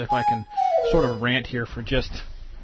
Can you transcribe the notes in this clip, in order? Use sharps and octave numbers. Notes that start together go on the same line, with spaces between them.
G#5
G5
F#5
E5
B4
A#4
B4